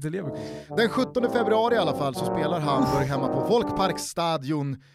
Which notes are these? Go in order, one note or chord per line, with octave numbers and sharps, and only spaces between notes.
D2 D3 A3 D#4
A1 G2 D3
A2 G3 C4
A1 G2 F#3 C4
A#1 A#2 F#3
D#2 D#3 G3 D4
A#2 F#3 C4 D#4
D2 D3 G3 D4